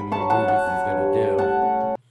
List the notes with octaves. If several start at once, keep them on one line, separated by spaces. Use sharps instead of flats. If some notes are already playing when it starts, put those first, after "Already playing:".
Already playing: B5
A5 C#6
F#3
F#5 A5
C#4
F#5 A5
C#4
G2
G2
A2 F#5 A5
C#4